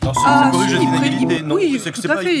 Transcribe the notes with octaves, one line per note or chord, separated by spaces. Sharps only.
B5
C3 F5 A5
C3
E3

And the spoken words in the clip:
Non, c'est- Ah, ça corrige si, il Non, oui, tout à pas fait.